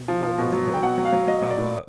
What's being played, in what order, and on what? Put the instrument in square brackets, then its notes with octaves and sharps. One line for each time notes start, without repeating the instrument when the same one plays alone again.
[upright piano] F3
F3
B2
F#3
F#3
G5
B2 F#5
F#3
F5
F#3
F#3 D#5
F#3
D5
A2